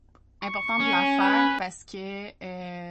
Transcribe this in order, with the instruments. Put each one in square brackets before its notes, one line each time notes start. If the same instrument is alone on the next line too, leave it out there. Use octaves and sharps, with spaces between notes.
[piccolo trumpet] C#6
[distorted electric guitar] C#4
[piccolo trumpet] B4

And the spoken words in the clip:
important de la faire parce que